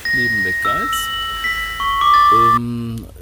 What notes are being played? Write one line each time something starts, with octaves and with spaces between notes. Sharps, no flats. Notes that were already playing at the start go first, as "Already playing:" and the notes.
A#6
E6
F#7
B6
C#6
D6
A6